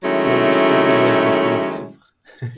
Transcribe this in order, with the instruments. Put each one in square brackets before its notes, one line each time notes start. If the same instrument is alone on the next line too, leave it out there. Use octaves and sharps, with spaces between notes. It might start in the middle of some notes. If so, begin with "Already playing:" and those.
[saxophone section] D#3 F#3 G#3 A3 C#4 E4